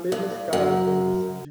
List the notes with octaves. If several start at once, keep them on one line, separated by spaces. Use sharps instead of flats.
G2
F#2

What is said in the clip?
mesma escala, digamos assim, de